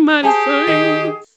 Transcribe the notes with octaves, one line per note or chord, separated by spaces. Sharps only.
G4 G#4 C5 G#5 A5
D#3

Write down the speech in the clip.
mighty Saints.